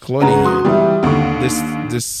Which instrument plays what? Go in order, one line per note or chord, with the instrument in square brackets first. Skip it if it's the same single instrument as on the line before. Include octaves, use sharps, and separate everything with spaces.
[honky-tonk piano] C#3 G#3 [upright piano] B4 F#5 A#5
[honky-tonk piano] F#4 C6 D#6
[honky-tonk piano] E3 G3 [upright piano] G4 E5
[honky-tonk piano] D#2 D3 [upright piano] F#5 C#6